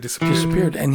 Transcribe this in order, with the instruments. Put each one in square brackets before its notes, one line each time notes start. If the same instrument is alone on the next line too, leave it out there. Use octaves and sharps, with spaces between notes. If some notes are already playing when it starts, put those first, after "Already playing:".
[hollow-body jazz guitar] E3